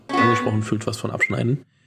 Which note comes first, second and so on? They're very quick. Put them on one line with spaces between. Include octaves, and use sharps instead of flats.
C#4 F#4 B3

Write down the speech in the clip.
angesprochen fühlt, was von abschneiden